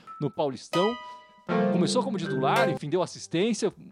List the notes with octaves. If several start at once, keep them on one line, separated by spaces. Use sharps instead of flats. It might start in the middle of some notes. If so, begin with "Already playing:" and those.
E6
D#5 B5
C#3 F3 G3 A3 A#3
D3 E4 G4
C4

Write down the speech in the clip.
no Paulistão. Começou como titular, enfim, deu assistência,